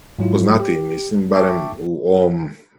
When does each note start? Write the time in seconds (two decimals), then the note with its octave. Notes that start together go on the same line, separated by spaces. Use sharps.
0.19 G#2 F#3 E4 F4
0.60 G4
1.35 E5 G5 A5 C#6 D6